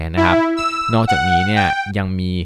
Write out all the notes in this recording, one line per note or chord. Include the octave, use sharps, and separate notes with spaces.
E4
E6
F#5
G5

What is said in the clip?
นะครับนอกจากนี้เนี่ยยังมี